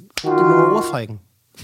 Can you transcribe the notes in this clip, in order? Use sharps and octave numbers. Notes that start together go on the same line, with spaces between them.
D#3 F4 F#4